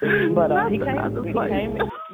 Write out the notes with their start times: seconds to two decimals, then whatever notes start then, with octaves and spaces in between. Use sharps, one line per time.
0.02 C#3 G#3 G#4
0.20 F3
0.36 G1
0.52 F3
0.69 A1 G3 G4
0.85 A1
1.01 G#2
1.17 F3
1.34 F#3 G#3 G#4
1.51 C2